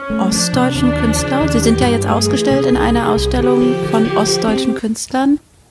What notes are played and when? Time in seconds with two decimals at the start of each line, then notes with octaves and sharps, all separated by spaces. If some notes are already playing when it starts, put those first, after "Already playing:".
Already playing: C#4
0.10 A3
0.32 F3 D4
0.53 C3
0.75 D#2 D4
0.97 F3
1.19 C#3
1.41 D#2
1.63 E3 G4
1.84 G2
2.06 A3 G#4
2.28 E3
2.51 C3
2.72 C2
2.94 C3
3.16 C2
3.38 D3 G4
3.61 F3
3.82 D3
4.05 F3
4.26 F3
4.48 C4